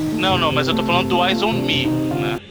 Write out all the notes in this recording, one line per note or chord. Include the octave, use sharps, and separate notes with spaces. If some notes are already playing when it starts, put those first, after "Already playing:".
Already playing: D#3 D#4
A3
C3
C3
A3
C3
A3
A3 F4
C3
D4
C3
D#4
C3
D3 F4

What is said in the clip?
Não, não, mas eu tô falando do Eyes on Me, né?